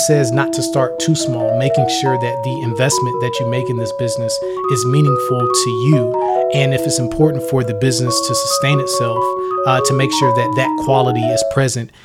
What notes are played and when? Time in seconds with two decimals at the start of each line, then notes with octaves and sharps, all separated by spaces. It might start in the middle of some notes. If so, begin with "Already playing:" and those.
Already playing: E5
0.12 E4
0.34 E4
0.55 E4
0.77 B4
0.98 E4
1.19 E4 D#5
1.40 C#5 D#5
1.49 E5
1.63 A#4
1.70 E5
1.77 F#5
1.85 E4
2.05 C#5 A#5
2.27 C#5
2.49 E4
2.71 A#4
2.92 F#4 B5
3.14 A#4
3.35 C#5
3.57 F#4
3.78 C#5
3.99 C#5
4.21 C#5
4.42 F#4
4.57 C#6
4.64 F#4 D#6
4.85 F#4
5.07 B4 D#6
5.29 F#4
5.40 D#6
5.49 F#4 C#6
5.71 F#4
5.92 F#4 D#5
6.14 F#4 A#5
6.22 G#5
6.28 F#5
6.35 B4 E5
6.57 B4
6.78 E4
7.00 E4
7.21 B4
7.43 B4
7.64 B4
7.85 E4
8.07 C#5 C#6
8.29 C#5 C#6
8.50 C#5 D#6
8.72 F#4 C#6
8.93 C#5 C#6
9.14 F#4 B5
9.22 C#6
9.36 F#4
9.51 D#6
9.58 C#5
9.78 G#4 C#6
10.00 D#4
10.13 A#5
10.22 C#5 B5
10.44 D#4
10.65 D#4 A#5
10.87 G#4
10.94 F#5
11.08 D#4
11.22 E5
11.29 C#5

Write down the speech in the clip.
says not to start too small, making sure that the investment that you make in this business is meaningful to you. And if it's important for the business to sustain itself, uh, to make sure that that quality is present